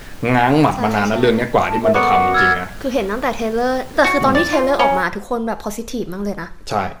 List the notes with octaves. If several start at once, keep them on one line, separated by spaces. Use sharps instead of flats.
A5
A#4 E5
B3 A4 A#4 D5 C#6 D6 C#7
F#4
E6 F6 G#6 A6
F#4
D5
F4
C#4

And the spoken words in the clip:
ง้างหมัดมานานนะเรื่องเนี้ยกว่าที่มันจะทำจริงๆนะคือเห็นตั้งแต่ trailer แต่คือตอนที่ trailer ออกมาทุกคนแบบ positive มากเลยนะใช่